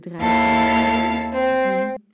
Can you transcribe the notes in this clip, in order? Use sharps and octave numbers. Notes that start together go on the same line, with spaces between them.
D#2 E4 A4 F5
C4